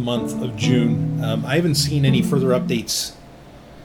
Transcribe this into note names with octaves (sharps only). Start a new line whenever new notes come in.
A3 D4
A#2 D#3 E3 B3 C#4
D#2 C#3
F3 G3 A3 A#3